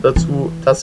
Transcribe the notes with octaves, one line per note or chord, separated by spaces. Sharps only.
E3